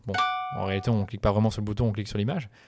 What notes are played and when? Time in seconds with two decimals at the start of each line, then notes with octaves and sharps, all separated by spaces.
0.14 F#5 D6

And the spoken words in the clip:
Bon, en réalité, on ne clique pas vraiment sur le bouton, on clique sur l'image,